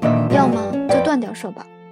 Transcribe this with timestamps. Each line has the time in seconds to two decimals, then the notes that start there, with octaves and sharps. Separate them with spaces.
0.02 A#2 D#3 E3 D4 D#5 E5
0.30 F2 C3 F#3 G#3 G#5
0.52 G2 G3
0.73 C#4
0.89 F2 B4 D5 G5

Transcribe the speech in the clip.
要么就断掉社保。